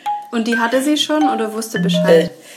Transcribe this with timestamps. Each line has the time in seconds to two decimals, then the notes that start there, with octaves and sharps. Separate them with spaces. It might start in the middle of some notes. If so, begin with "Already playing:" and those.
0.06 G#5
0.52 G6
1.21 G5
1.76 F3
1.94 D#5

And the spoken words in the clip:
Und die hatte sie schon oder wusste Äh, Bescheid?